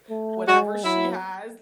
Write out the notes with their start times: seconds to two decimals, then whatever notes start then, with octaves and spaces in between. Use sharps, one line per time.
0.10 A3
0.47 G#3 F#4
0.83 F#3 E4